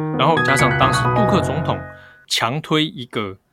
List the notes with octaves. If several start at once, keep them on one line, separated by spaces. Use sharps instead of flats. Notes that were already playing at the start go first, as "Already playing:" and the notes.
Already playing: D#3
B3
B2 D#6 G#6
F#6 B6
C#2 G#6 C#7
F#6 B6
B1 D#6 G#6
C#6 F#6
B2 B5 D#6
D#5 G#5
F#1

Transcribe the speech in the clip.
然后加上当时杜克总统强推一个